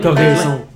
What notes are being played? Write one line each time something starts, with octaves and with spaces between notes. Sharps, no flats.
A3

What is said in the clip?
T'as raison.